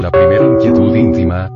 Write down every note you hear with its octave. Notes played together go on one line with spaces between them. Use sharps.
G4 C#5
E4
B3